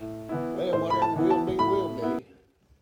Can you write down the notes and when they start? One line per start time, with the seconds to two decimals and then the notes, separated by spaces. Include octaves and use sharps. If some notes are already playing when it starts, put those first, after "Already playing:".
Already playing: A2
0.29 E3 B3 E4
0.73 A2 C5
0.90 B5
1.02 A5
1.16 E3 B3 E4
1.30 A5
1.59 A2 B5
2.02 B3 E4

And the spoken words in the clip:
well whatever will be will be.